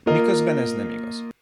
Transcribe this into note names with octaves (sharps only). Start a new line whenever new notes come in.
A#3 F4 A#4 D#5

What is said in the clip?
Miközben ez nem igaz.